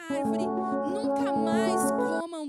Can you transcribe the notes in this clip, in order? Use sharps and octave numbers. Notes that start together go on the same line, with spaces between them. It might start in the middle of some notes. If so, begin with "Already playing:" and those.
C#4
A3
F#4
F#4
C#4
C#4
C#4
C#4
A3
A3
F#4
C#4
B4